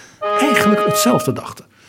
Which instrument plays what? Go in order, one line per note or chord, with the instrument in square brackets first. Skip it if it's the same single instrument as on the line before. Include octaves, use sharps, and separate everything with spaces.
[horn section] G#4 [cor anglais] D#5